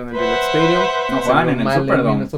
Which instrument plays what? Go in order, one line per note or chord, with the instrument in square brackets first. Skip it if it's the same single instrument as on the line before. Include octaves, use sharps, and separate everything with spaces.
[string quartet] B4 C5 E5 F#5